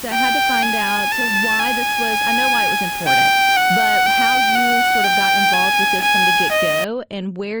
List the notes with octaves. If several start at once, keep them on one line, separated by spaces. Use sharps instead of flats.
G5
G#5
A5
G#5
G5
F#5
G5
F#5
G5
G#5
G#5
D#5